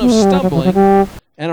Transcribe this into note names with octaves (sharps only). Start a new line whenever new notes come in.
B3
A3
G3
F#3
F#3
E3
F#3
G3